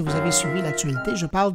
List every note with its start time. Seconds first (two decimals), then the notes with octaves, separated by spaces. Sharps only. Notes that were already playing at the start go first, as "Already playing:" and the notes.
0.07 F#2 D#3 F#3 F5
0.42 F4 A#4 E5
0.94 G#3 C4 F6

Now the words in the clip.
vous avez suivi l'actualité, je parle